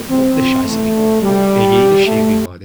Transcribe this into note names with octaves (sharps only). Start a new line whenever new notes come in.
D2 C3 E3 C4
F2 D3 F3
E2 C3 E3 A3
D2 D3 F3
C2 B2 G3
G2 D3 F3
G2 F3
C2 B2 A3